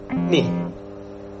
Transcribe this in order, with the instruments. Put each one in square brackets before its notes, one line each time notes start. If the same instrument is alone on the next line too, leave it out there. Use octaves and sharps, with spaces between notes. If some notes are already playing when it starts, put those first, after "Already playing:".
[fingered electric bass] F3 C4